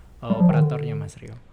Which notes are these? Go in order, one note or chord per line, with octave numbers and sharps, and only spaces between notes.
G3
F3
D#3
D3